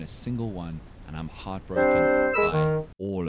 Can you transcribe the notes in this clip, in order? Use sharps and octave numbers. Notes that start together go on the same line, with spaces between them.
G3 C4 D4 C5
G#3 A#4 B5 E6
D#3